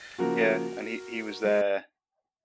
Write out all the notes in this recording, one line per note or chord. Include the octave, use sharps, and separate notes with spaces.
C#3 F3 A#3 F#4 A#4
G#3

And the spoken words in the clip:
Yeah, and he, he was there